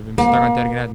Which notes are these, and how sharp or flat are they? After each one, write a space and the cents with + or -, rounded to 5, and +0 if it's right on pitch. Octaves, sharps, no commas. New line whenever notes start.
A#3 +35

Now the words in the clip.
või mis sa tagantjärgi näed,